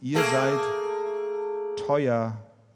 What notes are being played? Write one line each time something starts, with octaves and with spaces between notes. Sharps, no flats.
A3 A#3 G#4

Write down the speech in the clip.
Ihr seid teuer